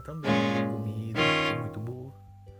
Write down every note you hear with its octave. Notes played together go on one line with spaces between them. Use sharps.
A#2 G#3 C#4 F4
D#3 C#4 F4 C#5